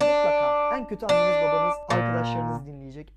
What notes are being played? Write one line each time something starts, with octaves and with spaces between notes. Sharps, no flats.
D4
D4
A#2